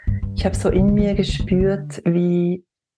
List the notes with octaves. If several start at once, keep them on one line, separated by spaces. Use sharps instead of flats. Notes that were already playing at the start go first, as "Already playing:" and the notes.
G2
G2
F2
G2
A2
C3
D3
F3
D3
D3
G2
C3
D3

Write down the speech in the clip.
ich habe so in mir gespürt, wie